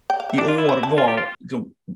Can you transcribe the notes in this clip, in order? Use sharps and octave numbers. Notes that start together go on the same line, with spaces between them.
G5
F5
E5
D4 D5
F4
E4
C5
A5
F4
G4
F4